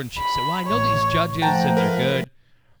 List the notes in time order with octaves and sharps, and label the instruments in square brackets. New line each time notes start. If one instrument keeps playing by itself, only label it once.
[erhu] B5
[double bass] A1 [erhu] C#5
[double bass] F3 A3 [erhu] F#5 [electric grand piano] G5 A5 A#5
[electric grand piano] A#4 B4